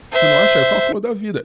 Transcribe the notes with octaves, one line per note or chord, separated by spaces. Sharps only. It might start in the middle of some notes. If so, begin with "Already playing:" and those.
C5 E5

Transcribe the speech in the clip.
Você não acha? É o cálculo da vida.